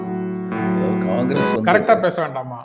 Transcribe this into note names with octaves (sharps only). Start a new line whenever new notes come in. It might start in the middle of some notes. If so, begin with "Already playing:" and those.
Already playing: A2 F#3 F#4
A2 F#3
B2 G#3 B4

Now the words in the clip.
அதாவது காங்கிரஸ் வந்து கரெக்டா பேச வேண்டாமா?